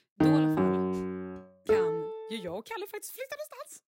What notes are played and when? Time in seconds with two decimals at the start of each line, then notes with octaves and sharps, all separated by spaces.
0.20 D#3
0.57 F#2
1.69 A4